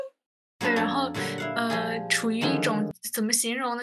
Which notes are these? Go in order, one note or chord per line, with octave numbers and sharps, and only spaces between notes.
F#3 A#3 C4 D4 B4
F2 D4 A4 C#5 A#5
A#2 D3 F#3 G3
E4 F5 F#5
F3 G3 G#4
D3 D#3 F3 F#3 G#3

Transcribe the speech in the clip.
对，然后呃，处于一种怎么形容呢？